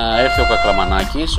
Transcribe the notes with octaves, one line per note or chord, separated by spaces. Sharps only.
F5